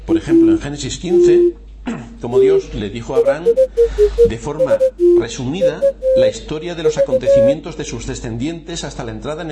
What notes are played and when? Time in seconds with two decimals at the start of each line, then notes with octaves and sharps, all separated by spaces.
0.09 E4
0.29 E4
1.10 F4
2.33 G4
3.16 A#4
3.26 C#5
3.46 A#4
3.56 C5
3.77 A#4
3.98 G#4
4.18 A#4
4.59 C5
4.69 C#5
4.80 C5
5.00 F4
5.61 C5
5.82 C#5
6.03 C5
6.84 A#4
6.98 C#5
7.11 C5
7.26 C#5